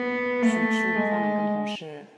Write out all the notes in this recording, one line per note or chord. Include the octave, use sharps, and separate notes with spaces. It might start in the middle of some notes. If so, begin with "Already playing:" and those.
Already playing: B3
A3
G#3